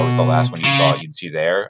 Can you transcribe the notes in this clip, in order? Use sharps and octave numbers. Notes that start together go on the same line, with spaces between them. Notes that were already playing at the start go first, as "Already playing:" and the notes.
Already playing: B2
C#3